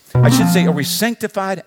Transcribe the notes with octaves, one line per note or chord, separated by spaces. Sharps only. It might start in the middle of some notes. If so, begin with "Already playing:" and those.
B2
A#3
C4
F3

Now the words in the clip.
I should say, are we sanctified?